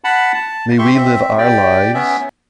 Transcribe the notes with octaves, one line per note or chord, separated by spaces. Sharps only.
F#5 A5 B5
A5
G4 E5 C6 C#6
C4 E5
G4 D5 G5
B3 C#4 E5